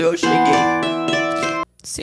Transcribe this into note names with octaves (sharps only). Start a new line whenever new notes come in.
E3 B3 C5
D5
E5
D5 E5
C5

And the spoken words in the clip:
eu cheguei. Se